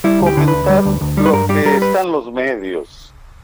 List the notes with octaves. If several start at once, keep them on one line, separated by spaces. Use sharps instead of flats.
G3 E4
D2
G4
D3
B4
D2
G3
D2
D2
G3
B4
G2 A#4
G3 G4
G3 A#4
B4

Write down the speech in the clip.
comentar lo que está en los medios.